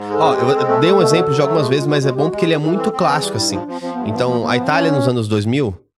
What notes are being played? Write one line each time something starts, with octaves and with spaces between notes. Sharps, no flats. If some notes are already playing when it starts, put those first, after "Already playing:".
Already playing: G#2
G#3 A4
C4 G#4
C4 G4
G#4
G#3 A4
A3 A4
A3
B2
F#3
F#3
A3
G#3 G#4
G#3 F#4
F4
G#3 F#4
G#3 F#4
G#3 G4
F#4
G#3 G4
E3 G#4
E3 G#4
A4
C4
C4
E3
G#4
G3
G2 E4
F3 D#4
D4
F3 C4
F3 C4
G2 B3
A3
F3 B3
F3 A#3
F3 A#3
B3
F3
C4
F3 C#4
D3